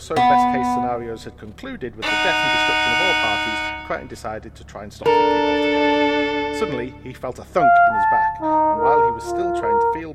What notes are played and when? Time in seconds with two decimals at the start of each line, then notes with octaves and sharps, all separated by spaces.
0.16 B3
2.02 D#4 F#5
5.06 D4 A4 A#4
7.60 F5
7.92 A5
8.42 D#4
8.77 A#4
9.24 F4
9.62 A#4